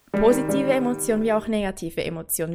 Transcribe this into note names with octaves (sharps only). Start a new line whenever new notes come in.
G3
D#3
G3
D#3